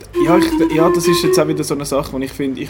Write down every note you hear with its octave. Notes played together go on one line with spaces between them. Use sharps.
F4
E4
D#4
E4
D#4
F4
F4
F#4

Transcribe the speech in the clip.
ja, ich, ja, das ist jetzt auch wieder so eine Sache, wo ich finde, ich